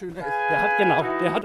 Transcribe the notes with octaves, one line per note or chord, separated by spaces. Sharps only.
G#4 B4 F5 G#5
E3 D#4 E4 F#4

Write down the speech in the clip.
schöner ist. der hat genau, der hat